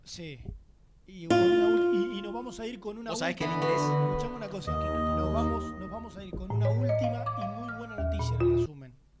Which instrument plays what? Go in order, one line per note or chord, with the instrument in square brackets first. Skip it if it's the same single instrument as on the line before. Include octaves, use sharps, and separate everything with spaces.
[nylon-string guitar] F4
[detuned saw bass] D3 [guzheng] E3 B3
[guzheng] B3 F#4
[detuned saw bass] D#2 [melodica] D#5
[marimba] A2
C#5
D#5
F5
D6
F5
F6
D#2
A#2
F4